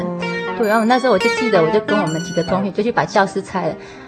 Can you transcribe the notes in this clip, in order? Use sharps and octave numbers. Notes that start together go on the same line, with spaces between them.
A#4
F#3
D7
C#6
A#4
A4
A3
D4
F#6
C3